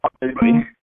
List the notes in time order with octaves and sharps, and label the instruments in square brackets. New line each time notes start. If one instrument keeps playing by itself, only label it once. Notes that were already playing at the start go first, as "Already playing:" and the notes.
[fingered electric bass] A#3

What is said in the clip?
everybody.